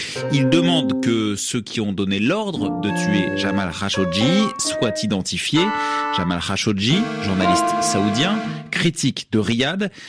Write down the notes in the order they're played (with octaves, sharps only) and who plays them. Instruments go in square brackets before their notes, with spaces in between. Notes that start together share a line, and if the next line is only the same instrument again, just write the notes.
[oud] C3 C4 A#4
[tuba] F2 [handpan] A#3 D4
[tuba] F3 [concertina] C#5 A5
[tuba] G2
[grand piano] C#5
C4
C#6
D#4
[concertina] D4 A4 B5 E6 F#6
[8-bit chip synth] D#3 A3 A#3
[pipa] E4 F4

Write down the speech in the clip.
Il demande que ceux qui ont donné l'ordre de tuer Jamal Khashoggi soient identifiés. Jamal Khashoggi, journaliste saoudien, critique de Riyad,